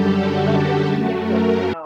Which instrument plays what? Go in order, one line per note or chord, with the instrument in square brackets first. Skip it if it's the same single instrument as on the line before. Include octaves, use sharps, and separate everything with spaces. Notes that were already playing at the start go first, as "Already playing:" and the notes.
Already playing: [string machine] F#2 D3 G3 G4 A4
F#4
F#2 F#3 A3
A#4